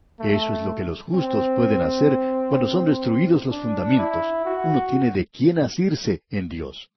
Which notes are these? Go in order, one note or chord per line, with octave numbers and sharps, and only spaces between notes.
A3
C4
D4
E4
F#4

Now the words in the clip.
Eso es lo que los justos pueden hacer cuando son destruidos los fundamentos. Uno tiene de quién asirse en Dios.